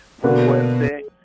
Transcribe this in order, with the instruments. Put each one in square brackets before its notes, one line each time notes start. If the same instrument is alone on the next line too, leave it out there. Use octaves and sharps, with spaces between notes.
[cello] B2 [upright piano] D3 A#3 D4 F#4 B4